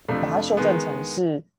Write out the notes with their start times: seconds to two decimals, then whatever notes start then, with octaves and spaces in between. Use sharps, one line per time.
0.08 F2 C3 F3 A3 D4
0.57 D#3 G#3 B3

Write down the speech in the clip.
把它修正成是